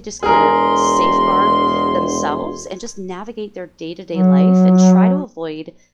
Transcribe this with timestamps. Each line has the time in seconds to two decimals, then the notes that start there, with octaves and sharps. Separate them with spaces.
0.23 E1 G#4 A#4 C6
4.14 F#3